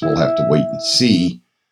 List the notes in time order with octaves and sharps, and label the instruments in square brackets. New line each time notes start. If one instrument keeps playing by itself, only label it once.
[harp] E4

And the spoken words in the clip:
We'll have to wait and see